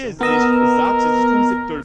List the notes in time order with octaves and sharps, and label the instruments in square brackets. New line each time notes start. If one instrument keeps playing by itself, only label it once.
[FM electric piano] B3 D#5 E6 [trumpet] A#4